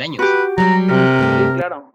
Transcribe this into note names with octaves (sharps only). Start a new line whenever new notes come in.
F#4 G4 B4
F#3 G3 A#5
C3 A#4
G2 A3 G4